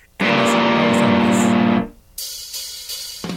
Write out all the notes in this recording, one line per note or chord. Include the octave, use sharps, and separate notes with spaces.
G2 A#2